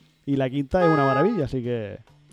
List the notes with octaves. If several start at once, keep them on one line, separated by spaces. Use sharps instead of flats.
G#4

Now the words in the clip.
Y la quinta es una maravilla, así que...